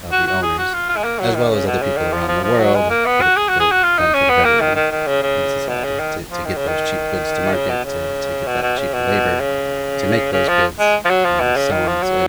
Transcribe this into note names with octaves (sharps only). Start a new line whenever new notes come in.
F#4
F#4
G#4
F#4
F4
F4
G#3
A#3
F#3
D#3
C#3
B2
C#3
D#3
F3
F3
F3
F#3
G#3
A#3
B3
F#4
G#4
F#4
G#4
F#4
F4
D#4
C#4
B3
A#3
D#3
D#3
D#3
C#3
C#3
B2
C#3
D#3
F3
D#3
C#3
D#3
C#3
B2
C#3
B2
B2
C#3
B2
C#3
C#3
F3
G#3
F3
F#3
F3
B2
C#3
D#3
F3
F#3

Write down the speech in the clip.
of the owners, as well as other people around the world for the, the benefit of everyone in society to, to get those cheap goods to market, to, to get that cheap labor to make those goods, uh, so on, uh,